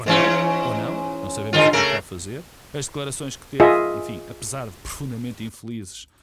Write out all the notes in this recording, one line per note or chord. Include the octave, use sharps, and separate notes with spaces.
G#2 E3 C#4
G#2 D3 F4
C#3 A3 A#4
F4 G#4 D#5 E5